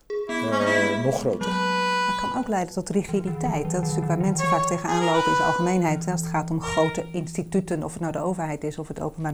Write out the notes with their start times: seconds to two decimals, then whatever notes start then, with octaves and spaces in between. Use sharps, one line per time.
0.10 G#4
0.29 B3 E4
0.48 A#3
0.52 C#4
0.59 D#4
0.66 G#3 E4
1.41 F#3 B4
3.09 E3
3.27 D#3
3.46 E3
3.65 F#3
3.83 D#3
4.02 D#3
4.20 E3
4.39 C#5
4.87 G#4
5.00 A#4
5.13 B4
5.88 E3
6.63 A#4